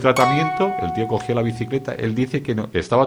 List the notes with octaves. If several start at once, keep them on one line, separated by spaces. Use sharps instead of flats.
F#4 C#6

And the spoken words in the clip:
tratamiento, el tío cogía la bicicleta. Él dice que no, estaba